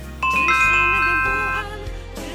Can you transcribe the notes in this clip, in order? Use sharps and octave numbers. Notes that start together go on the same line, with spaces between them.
C6 E7
D#7
E6 G6 C7
D#7
C6 E7
E6 G6